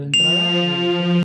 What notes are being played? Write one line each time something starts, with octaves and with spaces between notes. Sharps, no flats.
F3 F7